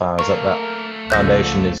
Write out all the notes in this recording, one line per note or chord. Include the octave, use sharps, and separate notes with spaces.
A3 A#3 A#4 F5 C#6
C#2 D3 F3 F#6 G6 A#6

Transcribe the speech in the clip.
hour is that that foundation is